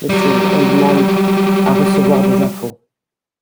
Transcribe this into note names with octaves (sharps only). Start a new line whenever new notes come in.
F#3 G3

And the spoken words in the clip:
les signes, on demande à recevoir des infos